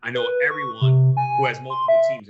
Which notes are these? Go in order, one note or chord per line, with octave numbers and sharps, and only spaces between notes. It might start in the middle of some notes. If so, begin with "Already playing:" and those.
B4
C#6
C3
G#5
C6
E5